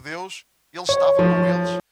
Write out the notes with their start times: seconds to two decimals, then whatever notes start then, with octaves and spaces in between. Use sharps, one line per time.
0.89 C#5
1.19 F3